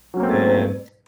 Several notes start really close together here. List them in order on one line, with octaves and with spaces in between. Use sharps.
F#3 C#4 A#3 C4 A3